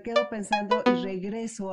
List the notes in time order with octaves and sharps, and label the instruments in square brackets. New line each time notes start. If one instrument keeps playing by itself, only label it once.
[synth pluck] D5
G#5
B4
B3